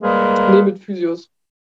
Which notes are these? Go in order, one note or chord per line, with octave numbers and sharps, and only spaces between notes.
G3 G#3 A#3 G#4 A#4 B4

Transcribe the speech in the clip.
Nee, mit Physios.